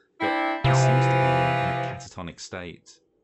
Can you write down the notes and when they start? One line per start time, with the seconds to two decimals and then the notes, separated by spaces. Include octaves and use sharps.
0.20 C4 D4 E4
0.64 C3 E3 F3